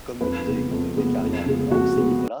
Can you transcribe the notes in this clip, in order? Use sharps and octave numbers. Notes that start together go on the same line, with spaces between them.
F2 B4
C#3 G#3 B3
F2
C#3 G#3 B3
F2
C#3 G#3 B3
F2 F#4
C#3 G#3 B3